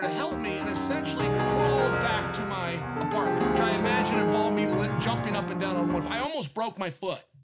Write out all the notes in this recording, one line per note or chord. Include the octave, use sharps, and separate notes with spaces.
D#3 G4
D#3
D#2
D#3
F#2
F#2
D#3
D#3
C2 G#4
B2
G#4
C2
C2 G#4
F3 A#4
F2
F3
F2
C3
C3
C3
E2
D3 A4
D3 G#4
F3 G4
D2 G#4
F3 G4
G#2
F3 A4
G#2
D#3 G#4
G#2
G#2
D#3
C2
A#2
A#2
A#2
F3
G2
G2
D3
D#2